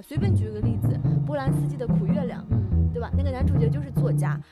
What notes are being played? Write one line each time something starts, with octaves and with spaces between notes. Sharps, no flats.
C#3
G2 A#2
G2 A#2
A#2 D3
C#3 E3
D3 F3
E3 G3
F3 A3
G2 A#2
E2
F2
E2 G2
C#3 E3
D3 F3